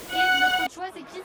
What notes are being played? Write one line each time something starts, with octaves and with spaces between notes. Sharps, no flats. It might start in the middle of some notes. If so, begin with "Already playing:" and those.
F#5